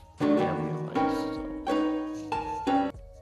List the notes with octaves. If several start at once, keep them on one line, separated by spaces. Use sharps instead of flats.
D3 D#3 F#3 G#3 A3 D4
D#3 E3 A#3 F#4
C4 C#4 D#4 A#4 B4
D#4 B4 C#5 G5
A#4 G#5 A5
G3 C4 C#4 B4